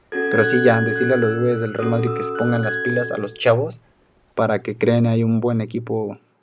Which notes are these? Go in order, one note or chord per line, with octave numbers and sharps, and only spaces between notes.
C#4 F#4 A4 G#6
G#6
F#6
G#6
G#6
F#6
E6
F#6
C#4 F#4 A4 D#6
E6
F#6
G#6